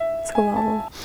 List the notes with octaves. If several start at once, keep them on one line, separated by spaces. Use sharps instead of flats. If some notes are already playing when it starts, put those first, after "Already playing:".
Already playing: E5
G#5
A5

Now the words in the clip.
schovávalo.